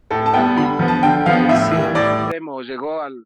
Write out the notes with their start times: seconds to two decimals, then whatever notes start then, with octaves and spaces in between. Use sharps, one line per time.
0.11 A2 A4
0.26 A5
0.34 G3 B3 G5
0.56 D3 B5
0.79 F3 B3
0.88 A5
1.03 D3 G5
1.26 F3 B3 F5
1.49 A2 E5
1.71 E3 G3
1.95 A2 D5